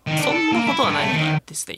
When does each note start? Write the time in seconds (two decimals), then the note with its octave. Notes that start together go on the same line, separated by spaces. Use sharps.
0.07 D#3
0.19 D4
0.31 A4
0.52 A#3
0.67 E4
0.84 G2
1.01 A3
1.13 D#3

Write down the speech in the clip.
そんなことはないですね。